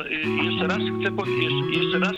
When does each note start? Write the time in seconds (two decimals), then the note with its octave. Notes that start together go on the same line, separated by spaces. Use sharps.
0.24 A2 F#4
0.40 A2
0.57 F#2
0.74 A2
1.24 B2 F#4
1.37 B2
1.50 C#3
1.62 E3
1.75 E3
1.92 F#3